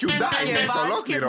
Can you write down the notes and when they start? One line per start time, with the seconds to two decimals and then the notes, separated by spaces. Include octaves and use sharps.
0.09 D4
0.32 C#4
0.55 C4